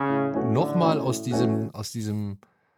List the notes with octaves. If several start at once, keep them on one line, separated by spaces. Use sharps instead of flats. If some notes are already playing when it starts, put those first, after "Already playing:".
Already playing: C#3
A2
E3 A3 C#4 F#4
A2 D3
E3 A3 C#4 F#4
A2
E3 A3 C#4 F#4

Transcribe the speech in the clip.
nochmal aus diesem, aus diesem